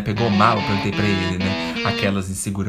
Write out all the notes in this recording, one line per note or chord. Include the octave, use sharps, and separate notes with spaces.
G2
F3 F#4
C#3 A4
E3
B3 E4
A#3